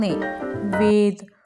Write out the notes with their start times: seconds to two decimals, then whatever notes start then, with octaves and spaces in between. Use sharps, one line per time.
0.09 G3 A#3 D#4 A4
0.21 C#5 F5 G5 G6 A#6
0.40 C4 D4 G4
0.54 A2
0.73 F#1 G#3 D#5 A#5 F#6 B6